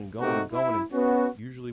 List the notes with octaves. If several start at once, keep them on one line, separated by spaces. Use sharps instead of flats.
C3 A3 A#3 D#4 F#4 G4
E4
B3 C#4 F#4